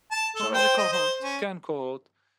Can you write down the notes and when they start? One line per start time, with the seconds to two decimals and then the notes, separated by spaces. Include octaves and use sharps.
0.11 A5
0.35 A4
0.54 C5 G5
0.78 D#5
0.92 C5
1.22 C#4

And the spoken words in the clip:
קוראים לזה קוהורט. כן קוהורט.